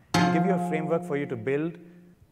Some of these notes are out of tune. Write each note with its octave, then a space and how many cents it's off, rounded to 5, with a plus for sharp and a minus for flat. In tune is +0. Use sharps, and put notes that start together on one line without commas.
F3 +20 F4 +0 G#4 +15